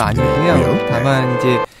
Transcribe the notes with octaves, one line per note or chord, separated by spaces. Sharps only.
A2 G3 B3 A4 C5
B4 D5
A2 E3 B3 D4 A4 C5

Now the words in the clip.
아니고요. 네. 다만 이제